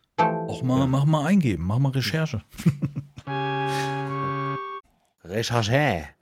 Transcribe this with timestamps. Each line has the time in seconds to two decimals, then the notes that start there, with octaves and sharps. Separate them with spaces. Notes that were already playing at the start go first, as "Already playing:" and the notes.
0.18 E3 F3 A3 G4 A4
3.27 C#3 G4 G#5
4.10 G4 C#6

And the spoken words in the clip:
Auch mal, Ja. mach mal eingeben, mach mal Recherche. Recherche.